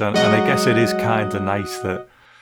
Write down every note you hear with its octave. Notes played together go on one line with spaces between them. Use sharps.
F#3 G#3 F#4 D#5 F#5